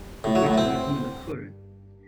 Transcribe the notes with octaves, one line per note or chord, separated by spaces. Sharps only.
A2
F#3
A2
C4